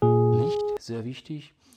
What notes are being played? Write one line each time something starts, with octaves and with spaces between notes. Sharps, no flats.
A#2 G#4